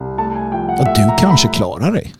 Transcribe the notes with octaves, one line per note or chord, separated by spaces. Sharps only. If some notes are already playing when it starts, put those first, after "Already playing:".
Already playing: C2
A3 A5
G#5
F3 G5
F#5
A3 E5
A#5
A3
B5